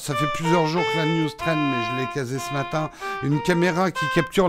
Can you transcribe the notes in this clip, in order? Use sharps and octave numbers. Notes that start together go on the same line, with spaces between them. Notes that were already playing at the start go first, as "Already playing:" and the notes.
D5
A#4
A4
F4
F4
G4
A#4
C5